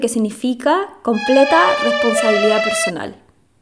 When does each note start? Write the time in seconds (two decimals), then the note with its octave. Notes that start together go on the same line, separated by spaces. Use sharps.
1.12 G#5
1.43 D5
2.13 E5